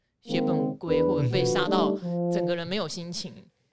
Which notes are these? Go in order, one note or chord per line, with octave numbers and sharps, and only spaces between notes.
D#3 G#3 A#3 C4
E2 D4 B4
D3 F3 F#4 B4
G3 A3 D4 D#4
F3